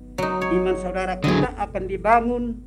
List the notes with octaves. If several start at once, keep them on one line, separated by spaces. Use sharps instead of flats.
F#3 D#4
C#5
D3 F#3 G#4 D#5